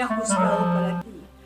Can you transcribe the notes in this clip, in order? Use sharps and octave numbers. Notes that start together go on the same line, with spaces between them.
A3
G3
F#3
F3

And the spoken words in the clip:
ajustado para ti.